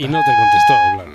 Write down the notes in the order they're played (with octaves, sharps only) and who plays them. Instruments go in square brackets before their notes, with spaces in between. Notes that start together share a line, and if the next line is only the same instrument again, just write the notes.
[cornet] G#5